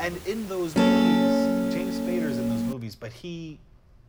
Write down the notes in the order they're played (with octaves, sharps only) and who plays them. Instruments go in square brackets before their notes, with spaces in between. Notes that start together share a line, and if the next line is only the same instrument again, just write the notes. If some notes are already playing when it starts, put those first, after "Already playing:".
[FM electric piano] F#3 A#3 C#5 [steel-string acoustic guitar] C#4 A4